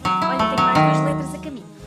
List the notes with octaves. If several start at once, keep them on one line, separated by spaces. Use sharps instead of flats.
F#3
E4
A3
F#3
D#3